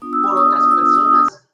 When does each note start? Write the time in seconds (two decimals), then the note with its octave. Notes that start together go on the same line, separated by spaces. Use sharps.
0.02 B3 D4 F4 D#6
0.13 E6
0.24 D#6
0.37 D#6
0.71 B3 D4 F4 E6
0.95 D#6